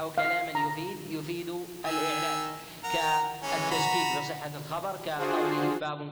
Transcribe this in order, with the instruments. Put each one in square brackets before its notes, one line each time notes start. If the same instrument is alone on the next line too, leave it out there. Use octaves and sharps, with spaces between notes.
[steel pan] F5
A#5
[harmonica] D#3 G#5 E6
A#4 F#5 A#5
E3 G#3 C#4
F#4 A#5 B5
[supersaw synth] D4 F4 F#4 G#4 C5